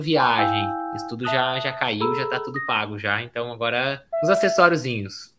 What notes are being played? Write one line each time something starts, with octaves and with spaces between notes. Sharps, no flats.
G5 G#5 B5 C6 D6
E4 F5 G5 G#5 E6 G6
E5 A5 D#6 F#6
G#4 A4 A#5 B5 E6
D#6 A#6
E5